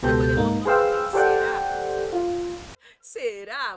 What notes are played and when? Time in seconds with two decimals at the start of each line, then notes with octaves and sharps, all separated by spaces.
0.03 C#2 B2 G4 A4 C5 G6
0.37 G#2 A#3 D#4
0.65 G#4 B4 C5 F5 G5 E6
1.13 G4 A4 C5 D5 F#5 G5
2.13 F4